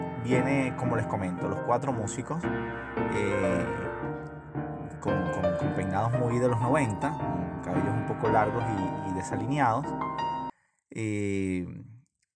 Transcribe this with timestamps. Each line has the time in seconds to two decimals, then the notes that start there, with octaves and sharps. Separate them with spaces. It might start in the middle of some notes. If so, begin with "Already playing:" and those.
Already playing: F2 C3 D#3 A4
0.31 F2 C3 D#3 A4
0.84 F2 C3 D#3
1.37 F2 C3 D#3 A#4
1.56 C5
1.90 C2 A#2
2.43 C2 A#2
2.97 C2 A#2 A4
3.14 A#4
3.31 C5
3.43 D5
3.49 C2 A#2 C5
3.67 A#4
3.84 A4
4.02 D#2 D3 A#4
4.55 D#2 D3
5.07 D#2 D3 C5
5.26 C5
5.43 D5
5.61 D#2 D3
6.13 D2 C3 D#3 D#5
6.30 C6
6.48 A#5
6.61 A5
6.66 D2 C3 D#3 A#5
6.84 A#5
7.02 A5
7.20 D2 C3 D#3 F5
7.72 D2 C3 D#3
8.25 C2 C3 D#3 A#5
8.42 C5
8.60 G5
8.77 C2 C3 D#3 A#5
9.31 C2 C3 D#3
9.83 C2 C3 D#3 A#5
10.01 C6
10.18 A#5